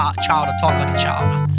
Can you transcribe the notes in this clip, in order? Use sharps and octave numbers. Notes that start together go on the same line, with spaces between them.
F5 G5
F5 G5
F2 C#3 F3 E5 F#5
D#5 F5
A4 B4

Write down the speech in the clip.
child, I talked like a child. I